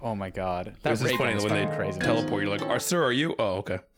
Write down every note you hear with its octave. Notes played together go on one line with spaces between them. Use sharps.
B4 C5 G#5 B5 C6 A#6
D3 D#3 G#3 A#3 G#4
G#2 D#3 F3 B3 F4 G#6
A2 C4 C#4 A4